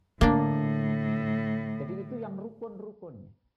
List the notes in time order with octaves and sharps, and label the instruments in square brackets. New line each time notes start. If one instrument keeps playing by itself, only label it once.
[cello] A2 [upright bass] D3 [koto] A#3 D4